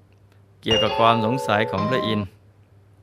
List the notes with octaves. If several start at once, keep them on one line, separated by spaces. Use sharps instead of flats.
C5 F7
G#4 C#5 G5 A5
B4
E3 G3 D#5 C6